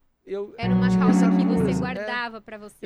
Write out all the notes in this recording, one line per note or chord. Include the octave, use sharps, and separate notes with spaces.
A#1 F#3
A3 C#4 D4
D#2 C3